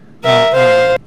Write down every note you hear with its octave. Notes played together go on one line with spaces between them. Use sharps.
A#4 E5
C5 F5